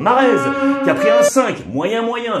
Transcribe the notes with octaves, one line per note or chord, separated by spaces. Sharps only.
C#4
D5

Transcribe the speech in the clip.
Marez qui a pris un 5, moyen moyen.